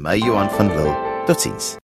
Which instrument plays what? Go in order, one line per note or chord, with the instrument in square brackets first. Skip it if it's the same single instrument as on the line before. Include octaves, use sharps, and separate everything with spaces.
[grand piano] A2 G3 C4 E4 G5 C6
D5 G5
A4 D5
A4 D5
G4 C5
A4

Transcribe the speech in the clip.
my Johan van Lille. Totsiens.